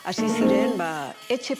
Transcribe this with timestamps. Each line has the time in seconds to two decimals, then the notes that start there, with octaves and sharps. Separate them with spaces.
0.18 A3
0.29 A#3
0.41 A3 C4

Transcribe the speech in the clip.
hasi ziren ba, etxe